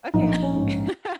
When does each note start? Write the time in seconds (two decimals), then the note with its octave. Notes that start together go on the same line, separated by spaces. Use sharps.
0.14 A#1 D#4
0.43 C#4
0.56 G#2